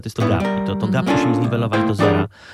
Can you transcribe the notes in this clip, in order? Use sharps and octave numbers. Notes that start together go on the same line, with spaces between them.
A2 B3 E4
G3 A#4
A#3 C#4 D4 F4 A4
C2
A3 A#3 E4 C5 F5 G5
E3 G3 D4 G#4 A#4 F#5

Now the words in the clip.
to jest to gap. I to, to gap mhm. musimy zniwelować do zera.